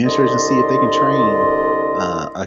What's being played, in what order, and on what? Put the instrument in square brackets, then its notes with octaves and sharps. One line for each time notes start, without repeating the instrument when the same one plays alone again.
[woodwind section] C2 D3 D5 D#5 C6